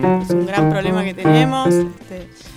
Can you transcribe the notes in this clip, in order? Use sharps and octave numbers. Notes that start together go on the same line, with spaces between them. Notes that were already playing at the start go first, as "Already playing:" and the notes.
F#3
F3
D#3
F#3
D#3
F3